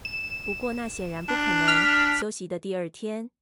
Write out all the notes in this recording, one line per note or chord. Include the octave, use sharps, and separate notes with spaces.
E7
D4
F6 B6